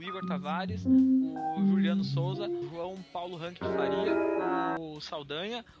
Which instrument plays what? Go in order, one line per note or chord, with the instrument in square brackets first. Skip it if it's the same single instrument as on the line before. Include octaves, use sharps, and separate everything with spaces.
[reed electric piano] D#6
F#3
F#2
C4
G5
G3
C#3
F4
[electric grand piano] F#2 [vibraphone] F4 G4 A#5 [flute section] G#4 D5 D#5
[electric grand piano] E4 F6 D#7
[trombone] F#3 [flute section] C#4 A5 G6